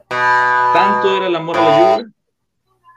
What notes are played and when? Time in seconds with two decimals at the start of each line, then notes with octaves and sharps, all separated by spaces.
0.11 B2
1.54 A2